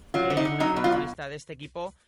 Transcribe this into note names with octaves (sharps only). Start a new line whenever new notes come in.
F#3 F4
D3
D#4
D3
F#3 D#4
B2
F4
B2